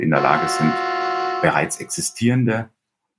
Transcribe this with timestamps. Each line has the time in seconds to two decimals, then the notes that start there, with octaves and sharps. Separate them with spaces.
0.16 F4 F#4 E6